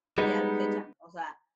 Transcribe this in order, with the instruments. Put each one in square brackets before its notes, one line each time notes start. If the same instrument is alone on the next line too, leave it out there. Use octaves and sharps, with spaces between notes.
[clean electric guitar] G3 G#3 B3 D#4